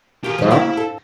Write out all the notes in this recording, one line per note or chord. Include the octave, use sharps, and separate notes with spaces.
D#3 F4 G4 G#4
C3 E3 F#3
D2 C#3 A#3 E4
A4